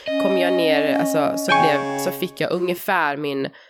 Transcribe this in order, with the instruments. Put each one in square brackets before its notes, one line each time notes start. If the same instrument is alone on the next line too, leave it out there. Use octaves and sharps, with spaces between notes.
[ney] C#4 [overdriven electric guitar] D#5
[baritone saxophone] C#3 [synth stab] G5 G#5 C#6
[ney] F4